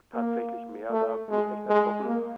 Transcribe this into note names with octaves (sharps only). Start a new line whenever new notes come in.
A#3
A3
G#3
G#3
A#3